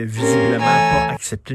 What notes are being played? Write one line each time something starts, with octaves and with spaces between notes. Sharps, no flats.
A#3 C4 C#4 G4 A#4
E3 A3 C#5 G#5 A#5 E6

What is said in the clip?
a visiblement pas accepté